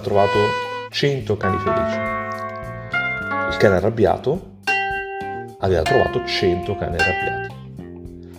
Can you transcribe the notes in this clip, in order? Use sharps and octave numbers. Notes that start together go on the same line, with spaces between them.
B4
F#4
A3
C5
F5
C#4
G4
F4
G4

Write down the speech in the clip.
trovato 100 cani felici. Il cane arrabbiato aveva trovato 100 cani arrabbiati.